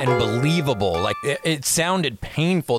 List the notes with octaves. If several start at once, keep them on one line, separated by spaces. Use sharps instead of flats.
F#4 G#4 B4 D5 F5 B5
A5 D6